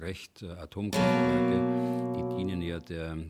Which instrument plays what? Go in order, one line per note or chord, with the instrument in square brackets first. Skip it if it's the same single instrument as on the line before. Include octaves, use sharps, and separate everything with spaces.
[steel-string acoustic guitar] B2 F#3 A#3